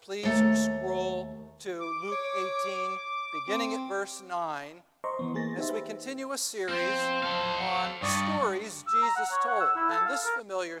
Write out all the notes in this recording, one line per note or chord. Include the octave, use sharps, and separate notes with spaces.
D#2 A3 A#5
D6
C#5
C4
C5 D#5 A#5 C6 C#6
E3 B3
A#3 G#4 A6 A#6
D#4 G4 C5 E5
B4
F3 C4 C5
A4 F5
G2 D5 C#6 D#6
E6
A#5
F#5
C#5
F#5
E6
E4
A4
F5
A#4